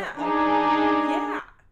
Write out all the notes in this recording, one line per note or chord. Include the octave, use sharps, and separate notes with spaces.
D4 D#4 G#4